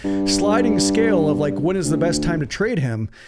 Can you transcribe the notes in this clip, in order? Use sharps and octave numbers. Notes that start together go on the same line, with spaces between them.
G2
D2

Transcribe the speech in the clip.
sliding scale of like when is the best time to trade him.